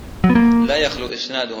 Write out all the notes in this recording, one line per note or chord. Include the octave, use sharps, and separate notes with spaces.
F#3
B3
A#3